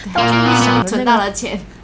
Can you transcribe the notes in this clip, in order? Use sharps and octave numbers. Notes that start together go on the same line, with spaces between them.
A#2 A#3
A#3
B3
B3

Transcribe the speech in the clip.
当初你想的、那个，你存到了钱，